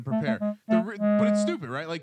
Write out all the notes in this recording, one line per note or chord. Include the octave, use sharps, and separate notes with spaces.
A3
A3
G#3
A3
G#3